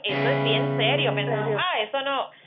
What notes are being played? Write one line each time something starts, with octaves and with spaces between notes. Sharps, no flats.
C#3 E3 G3 B3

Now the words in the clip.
Eso es bien serio. Pensamos, ah, eso no,